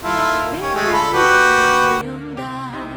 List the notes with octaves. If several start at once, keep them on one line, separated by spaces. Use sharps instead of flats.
E4 F4 A4
C#4
G#3 A3
A4 B5
F#4 G4 B4